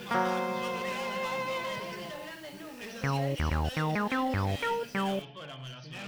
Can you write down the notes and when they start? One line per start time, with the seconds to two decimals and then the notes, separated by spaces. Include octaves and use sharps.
0.11 F#3 A#3 C5
3.04 C#3
3.39 D#2
3.51 D#2
3.77 D#3
3.95 G#3
4.12 C4
4.34 G2
4.62 A#4
4.95 G3